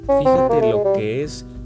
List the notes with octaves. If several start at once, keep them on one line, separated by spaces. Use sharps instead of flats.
C#4
C4
C4
A#3
A3
G#3
G3